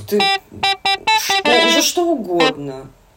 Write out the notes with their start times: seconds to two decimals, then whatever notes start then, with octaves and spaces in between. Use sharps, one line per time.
0.20 G4
0.64 G4
0.86 G4
1.08 A4
1.30 G4
1.45 D4
1.52 E4
2.40 C4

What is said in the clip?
ты что, уже что угодно.